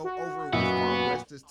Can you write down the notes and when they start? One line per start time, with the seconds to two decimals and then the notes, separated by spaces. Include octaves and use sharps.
0.04 F#4
0.53 F#2 A#2 B4 D#5 E5 F#5